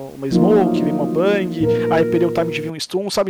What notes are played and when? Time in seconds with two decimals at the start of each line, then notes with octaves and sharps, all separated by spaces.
0.31 F3 F#3 A3 A#3 D#4 F4
0.73 D#4
1.60 A#2 B3 A#4